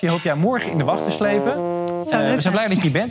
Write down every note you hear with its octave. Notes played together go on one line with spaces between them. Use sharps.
E2
D#2
C#3
F3
D#4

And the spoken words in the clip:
Je hoopt jou morgen in de wacht te slepen. Eh, we zijn blij dat je hier bent.